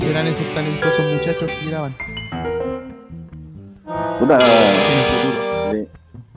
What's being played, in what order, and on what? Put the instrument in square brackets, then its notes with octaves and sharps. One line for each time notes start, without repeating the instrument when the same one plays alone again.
[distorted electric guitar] B2 [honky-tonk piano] D3 F#3 F#4
[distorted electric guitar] G2
[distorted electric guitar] G4 [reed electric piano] B4 F6 G#6
[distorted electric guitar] G4
[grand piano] C7
F#7
E2
A#4
C4
[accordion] E3 F3 D#4
[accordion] G3 A#3 D6 [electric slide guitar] B3 G#4